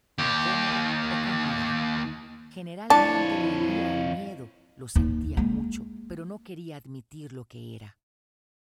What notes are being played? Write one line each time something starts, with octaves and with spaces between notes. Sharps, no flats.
D#2 G4
F2 D4 E4 C#5 A5
D#2
G#3 A#3